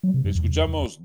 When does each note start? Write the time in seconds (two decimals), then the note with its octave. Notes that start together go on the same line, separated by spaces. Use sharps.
0.03 F#3
0.14 C3
0.25 F#2
0.35 E2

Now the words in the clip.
Te escuchamos.